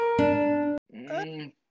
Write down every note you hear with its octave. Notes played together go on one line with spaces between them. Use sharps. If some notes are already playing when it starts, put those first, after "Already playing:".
Already playing: A#4
D4